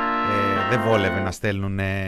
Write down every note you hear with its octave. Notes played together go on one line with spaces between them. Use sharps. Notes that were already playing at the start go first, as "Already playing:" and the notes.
Already playing: A#3 D4 F4 E5
A3 C4 F4 A#4 D#5
F#5